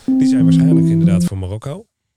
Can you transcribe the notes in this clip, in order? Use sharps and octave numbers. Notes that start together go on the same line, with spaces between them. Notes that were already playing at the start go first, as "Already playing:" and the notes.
C4
E3
E4
F3